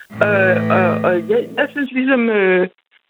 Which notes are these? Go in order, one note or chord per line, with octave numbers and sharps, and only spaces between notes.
A2 E3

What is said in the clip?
Øh, og og jeg, jeg synes ligesom, øh,